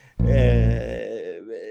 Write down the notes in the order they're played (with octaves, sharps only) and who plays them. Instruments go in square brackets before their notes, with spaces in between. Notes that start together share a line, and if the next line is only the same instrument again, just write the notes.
[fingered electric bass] A#1